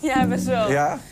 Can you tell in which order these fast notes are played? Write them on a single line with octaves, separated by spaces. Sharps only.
D4 B3 F#3 G#2